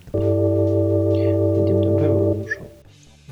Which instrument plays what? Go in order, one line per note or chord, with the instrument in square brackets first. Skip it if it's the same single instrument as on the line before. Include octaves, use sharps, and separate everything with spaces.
[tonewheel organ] G2 E4 G4 A4 D5